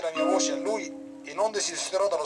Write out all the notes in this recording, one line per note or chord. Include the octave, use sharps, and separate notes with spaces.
C#4 D#4 C5 D#5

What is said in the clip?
la mia voce a lui e non desisterò dallo